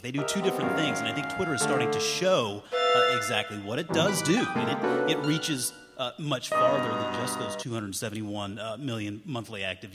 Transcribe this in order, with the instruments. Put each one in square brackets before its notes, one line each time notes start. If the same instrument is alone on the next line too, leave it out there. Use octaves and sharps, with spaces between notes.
[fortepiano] G4 A#4 D#5 [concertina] E5
[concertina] B3 C4
[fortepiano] G#1 F#2 A#4 [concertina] F5
[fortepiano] D3 A3
[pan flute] B4 [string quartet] E5 F5 A6
[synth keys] G#2 B2 D#3 E3 F#3 G3
B5 D6 F#6
G5 D#6
C3 G#3 A#3 F4 G4 A4
A#3 C#4 D4 F#4 A4 B4
F6 F#6
[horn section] G2 B2 A#5 [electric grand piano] D#5 D#6